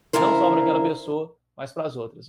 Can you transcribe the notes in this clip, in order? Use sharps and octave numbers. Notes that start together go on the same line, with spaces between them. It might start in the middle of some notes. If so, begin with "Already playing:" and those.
D2 C#3 E4 A#4 C5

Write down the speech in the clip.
Não só para aquela pessoa, mas para as outras.